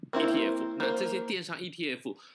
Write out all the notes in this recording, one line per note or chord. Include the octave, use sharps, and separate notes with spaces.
A#3 C4 E4 C5
A#3 C5